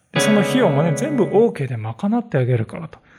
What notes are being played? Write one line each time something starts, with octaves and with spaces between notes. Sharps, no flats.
C#2 D3 B3 C#4 G#4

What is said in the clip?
で、その費用もね、全部 OK で賄ってあげるからと。